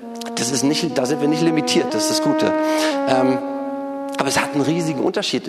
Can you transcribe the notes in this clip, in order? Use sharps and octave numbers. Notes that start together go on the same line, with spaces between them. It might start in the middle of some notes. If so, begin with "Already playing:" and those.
Already playing: A#3
B3
D#4
C#4
C#4